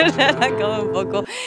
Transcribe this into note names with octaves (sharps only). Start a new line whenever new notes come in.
E2
C3
C3
F2
A2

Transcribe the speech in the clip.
O sea, era como un poco.